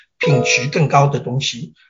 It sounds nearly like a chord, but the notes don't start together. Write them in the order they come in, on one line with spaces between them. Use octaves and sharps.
B4 A4 F5 D#5